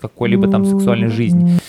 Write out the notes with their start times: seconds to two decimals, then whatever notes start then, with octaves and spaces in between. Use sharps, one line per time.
0.22 G3
0.97 G3
1.06 A#3
1.24 F3